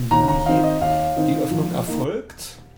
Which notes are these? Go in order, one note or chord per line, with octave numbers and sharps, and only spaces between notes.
D#2 A#5
A#5
D#3 C4 D#4 F5
D#5
D#2 F5
D#3 C4 D#4
A#1
A#3 D#4